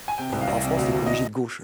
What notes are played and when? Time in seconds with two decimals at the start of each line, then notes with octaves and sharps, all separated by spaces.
0.08 G#5
0.18 C3 G5
0.32 C2
0.41 F5
0.48 C2
0.62 C3
0.77 D2
0.93 D2
1.06 D#5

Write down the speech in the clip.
Euh, en France, l'écologie est de gauche.